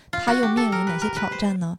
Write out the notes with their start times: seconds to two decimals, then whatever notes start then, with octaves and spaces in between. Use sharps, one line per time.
0.13 F4
0.28 F#4
0.43 G4
0.57 A4
0.72 A#4
0.87 B4
1.02 A#4
1.16 B4
1.32 C5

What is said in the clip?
他又面临哪些挑战呢？